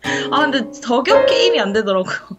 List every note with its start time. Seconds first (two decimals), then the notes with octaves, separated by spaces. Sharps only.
0.04 C#3 C4 D4
0.37 C#4 C6
1.10 C#4 C5 D#5
1.29 A#4